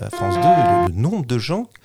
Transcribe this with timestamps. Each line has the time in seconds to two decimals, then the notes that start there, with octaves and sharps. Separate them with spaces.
0.13 F4
0.35 F3 F5
0.57 F4